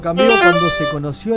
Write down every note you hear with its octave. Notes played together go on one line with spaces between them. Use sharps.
C4
G4
F4
D5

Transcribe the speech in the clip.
cambió cuando se conoció